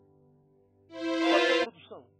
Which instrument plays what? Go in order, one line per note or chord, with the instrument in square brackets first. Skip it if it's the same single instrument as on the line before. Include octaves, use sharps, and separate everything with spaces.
[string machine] E4 C5
[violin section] F4 B4 F5